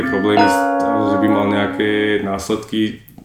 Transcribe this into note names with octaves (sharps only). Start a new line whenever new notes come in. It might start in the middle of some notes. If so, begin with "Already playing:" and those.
C4 A6
C#4 A#4 B4 F5 A#5 F#6